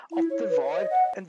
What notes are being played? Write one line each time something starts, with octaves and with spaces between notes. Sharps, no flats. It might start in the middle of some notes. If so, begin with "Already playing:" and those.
E4
C#5
B4
C#5
D#5
F#5